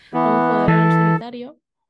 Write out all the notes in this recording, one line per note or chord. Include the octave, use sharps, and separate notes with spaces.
E3 B3
E3 A4